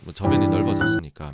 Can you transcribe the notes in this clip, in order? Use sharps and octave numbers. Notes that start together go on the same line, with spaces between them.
G2 E3 G3
A2 E3 F#6